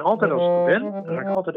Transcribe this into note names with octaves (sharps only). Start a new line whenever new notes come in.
E3
F3
G#3
G3
E3
F3
G3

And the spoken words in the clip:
altijd als ik er ben, dan ga ik altijd